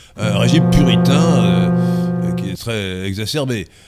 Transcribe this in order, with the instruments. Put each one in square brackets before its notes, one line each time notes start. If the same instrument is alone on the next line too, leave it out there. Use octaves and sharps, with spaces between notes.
[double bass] B2 F3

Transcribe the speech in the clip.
un régime puritain qui est très exacerbé.